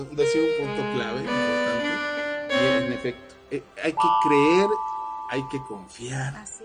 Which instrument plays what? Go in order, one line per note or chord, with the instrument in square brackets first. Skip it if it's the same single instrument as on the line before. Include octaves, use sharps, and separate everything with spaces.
[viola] A#4
G#3
B3 D5
D4
C4 C#5
[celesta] A5 B5 D6